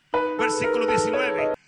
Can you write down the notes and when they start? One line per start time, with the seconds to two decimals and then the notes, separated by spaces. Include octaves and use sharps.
0.13 D#4 B4
0.39 A4
0.51 G#4 B4
0.64 A#4
0.88 D#4 A4
1.13 C#5
1.25 G#4 B4
1.38 D#5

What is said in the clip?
Versículo 19.